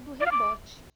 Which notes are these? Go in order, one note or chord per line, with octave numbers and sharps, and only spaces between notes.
D5
F5
D6